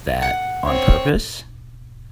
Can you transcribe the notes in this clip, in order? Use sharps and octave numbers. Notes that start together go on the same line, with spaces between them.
F#5
C4 C#5